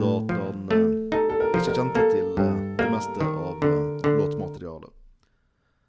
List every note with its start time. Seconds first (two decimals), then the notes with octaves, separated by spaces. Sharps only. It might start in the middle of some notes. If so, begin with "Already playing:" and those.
Already playing: A2
0.29 F3
0.71 A3
1.12 D#4 A4
1.29 A4
1.40 A#4
1.54 F3
1.67 A#4
1.95 A#3 A4
2.37 G2
2.79 A#3 A#4
3.21 D#3
3.62 D3
4.04 D3